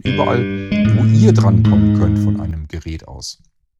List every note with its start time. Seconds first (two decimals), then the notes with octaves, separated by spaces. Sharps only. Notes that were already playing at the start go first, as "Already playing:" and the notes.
0.05 G2
0.72 G#3
0.84 A2
1.64 G#2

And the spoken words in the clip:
Überall, wo ihr dran kommen könnt von einem Gerät aus,